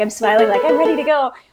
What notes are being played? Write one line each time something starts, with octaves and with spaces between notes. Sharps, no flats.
A4
A4 C#5
B4
B4
A4